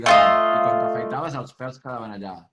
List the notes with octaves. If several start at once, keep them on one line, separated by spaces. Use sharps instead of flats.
A3 F4 D#5